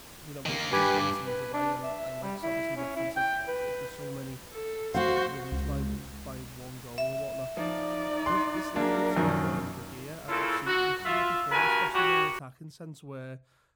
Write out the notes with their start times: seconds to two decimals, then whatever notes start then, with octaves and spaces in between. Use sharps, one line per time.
0.46 D#3 A#3
0.72 G2 G4 B4 G#5
1.27 B4
1.54 D4
1.84 E5
2.23 G3
2.43 E4
2.77 C#4
2.96 E4
3.17 G5
3.48 B4
4.52 A4
4.94 F#4 C5 F5 F#5
5.52 C#2
6.98 E5
7.57 F3 D#4 D5
8.26 C6 F#6
8.76 F#3 A#3 D4 G#4 A#4
9.17 F#2 A#2 D#3 F3
10.29 A#2 C#3 E4 F4 A4
10.67 F#4
11.06 F4 E5
11.52 G2 F#4 A#4 B4 G#5
11.94 F#4 G4 C#5